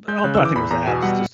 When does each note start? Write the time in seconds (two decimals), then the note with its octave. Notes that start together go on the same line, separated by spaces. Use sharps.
0.08 G#3 G6
0.18 G6
0.24 C#3 F#6
0.35 E6
0.40 E3
0.45 D6
0.56 E2 B5
0.71 E2 A#5
0.87 B2 G#5
1.02 G3 F#5